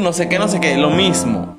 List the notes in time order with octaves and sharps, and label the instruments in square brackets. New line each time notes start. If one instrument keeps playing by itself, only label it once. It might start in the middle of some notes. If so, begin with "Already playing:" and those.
[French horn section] G#2 E3 F3
[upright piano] F2